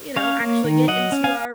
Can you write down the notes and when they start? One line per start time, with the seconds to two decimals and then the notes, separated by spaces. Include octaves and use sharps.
0.16 C#4 C#5 F5
0.40 A#3
0.64 D#3
0.88 F#3 D#5 F#5
1.12 C#4
1.24 F5 G#5